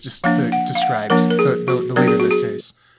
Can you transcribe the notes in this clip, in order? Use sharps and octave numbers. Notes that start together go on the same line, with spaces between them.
F3 A#3 D4 F5
F#5
F5
F#5
F3 A#3 D4 A#4
A#4
G#4
F#4
F#3 B3 D4 A#4
G#4
F#4
G#4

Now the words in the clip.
just the, described the, the the later listeners.